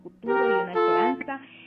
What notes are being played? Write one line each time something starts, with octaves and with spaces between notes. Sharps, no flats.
G4 A#4
F4 A4